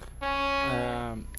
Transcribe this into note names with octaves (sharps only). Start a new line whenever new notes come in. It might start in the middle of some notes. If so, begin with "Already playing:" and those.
C#4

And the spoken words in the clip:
É,